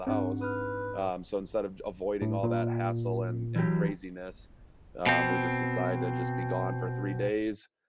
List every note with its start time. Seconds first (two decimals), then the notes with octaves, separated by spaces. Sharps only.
0.07 G#2 C4 D4 F#4
0.41 B4 D#6 F6
2.22 A2
2.43 A#2
3.56 E3 F#3 G4
5.06 B2 C4